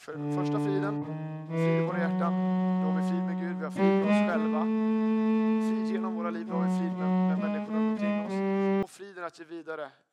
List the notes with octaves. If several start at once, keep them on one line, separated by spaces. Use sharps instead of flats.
D3
D#3
E3
F#3
G3
G#3
A3
F#3
F#3
G#3
A3
G#3
G3